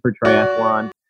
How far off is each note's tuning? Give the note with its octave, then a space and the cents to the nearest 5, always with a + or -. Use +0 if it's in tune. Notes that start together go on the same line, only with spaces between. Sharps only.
F#4 +0 D5 -40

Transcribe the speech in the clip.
for triathlon,